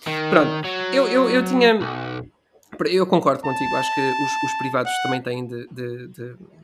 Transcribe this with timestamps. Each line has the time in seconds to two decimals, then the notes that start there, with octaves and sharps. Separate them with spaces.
0.07 D#3
0.65 F#3
1.81 B1
3.45 A5
4.85 F#5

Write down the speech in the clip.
Pronto, eu, eu, eu tinha. Eu concordo contigo, acho que os, os privados também têm de, de- de-